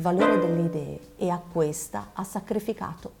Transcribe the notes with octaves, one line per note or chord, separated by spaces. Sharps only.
D4 B4 C5 D#5